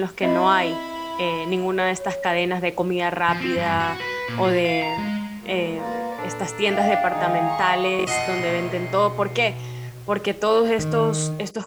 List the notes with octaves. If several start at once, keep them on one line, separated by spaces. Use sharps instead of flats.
C4 E4 D#5 E5 B5
C#5
F3
C4
G2
F#4
B4
A#2
F4
F5
A#5
G#3
A#2 G#3
A#3 B3 F4 D5 A#5
A#2 D4 A4
D5 E5 F5 G5
D#3 G#3 D#4 G#4 G#5
A#5 C#6
B2 F4 D#5 F#5 A5 C6
B2 C#5 E5
D#3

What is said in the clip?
los que no hay eh, ninguna de estas cadenas de comida rápida o de estas tiendas departamentales donde venden todo. ¿Por qué? porque todos estos, estos